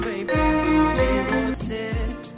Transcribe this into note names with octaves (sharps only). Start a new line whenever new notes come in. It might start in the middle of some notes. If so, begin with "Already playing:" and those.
Already playing: F4
D#4 C5
D#4 F4
C4 C5
C4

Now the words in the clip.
bem perto de você.